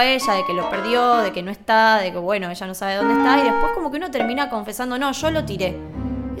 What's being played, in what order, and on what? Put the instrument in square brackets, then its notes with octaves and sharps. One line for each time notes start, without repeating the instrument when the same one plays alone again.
[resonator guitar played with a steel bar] D4 A5 [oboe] C#6
[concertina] A#3 D4 [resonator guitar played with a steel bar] D#4 E5
[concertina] E4 C5 F5 [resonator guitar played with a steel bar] G#4 C#5 [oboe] C6
[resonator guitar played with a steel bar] D#4 [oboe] B4 [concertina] C#6 E6 F#6
[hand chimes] C#4 [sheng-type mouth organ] A#4
[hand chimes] G#5
[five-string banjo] F#5
[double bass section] A1 D2
D#2 D#3
G#1 C#2 G2 B3 C4